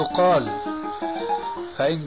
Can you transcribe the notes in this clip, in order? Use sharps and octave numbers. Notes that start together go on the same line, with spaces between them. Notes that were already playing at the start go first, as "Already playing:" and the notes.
Already playing: F#5
D4
D4
G#4
D#4
G#4
E4 G#5
A#4 G5
G#5
G4 A#5
F4 B5